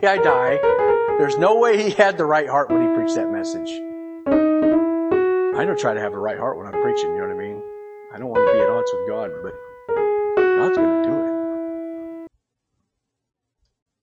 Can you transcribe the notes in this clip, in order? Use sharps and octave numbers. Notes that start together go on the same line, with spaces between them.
A#4
B4
C#5
A#4
B4
G#4
A#4
G#4
E4
C#4
D#4
D#4
E4
F#4
G#4
G#4
B4
C#5
B4
A#4
G#4
F#4
E4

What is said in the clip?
I die. There's no way he had the right heart when he preached that message. I don't try to have a right heart when I'm preaching, you know what I mean? I don't want to be at odds with God, but God's going to do it.